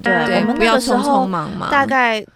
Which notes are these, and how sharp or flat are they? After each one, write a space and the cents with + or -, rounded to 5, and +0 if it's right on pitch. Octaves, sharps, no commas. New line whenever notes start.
A#3 +15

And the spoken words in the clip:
对，对，我们不要匆匆忙忙，大概。